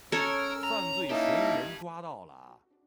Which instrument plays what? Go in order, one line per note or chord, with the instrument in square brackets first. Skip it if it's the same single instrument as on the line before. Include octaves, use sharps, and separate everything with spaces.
[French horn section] C#4 [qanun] A4 C#5 [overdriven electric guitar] A#4 [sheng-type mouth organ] E6 F6
[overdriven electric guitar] A#5
[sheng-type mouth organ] A#3 D#4 E4 [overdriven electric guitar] G4 A5